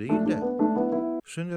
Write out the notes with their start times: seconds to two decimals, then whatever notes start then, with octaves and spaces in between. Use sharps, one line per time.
0.09 A3 D4
0.26 A3 D4
0.42 B3
0.59 A3 D4
0.76 B3 E4
0.92 B3 E4